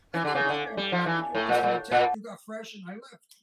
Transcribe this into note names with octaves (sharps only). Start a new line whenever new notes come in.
E3
D3
C#3
D3
G3
F3
E3
A2
A#2
A#2
A#2